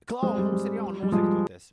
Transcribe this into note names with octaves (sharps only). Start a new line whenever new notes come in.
G#3 C4
G3
G3
G3
F3 G#3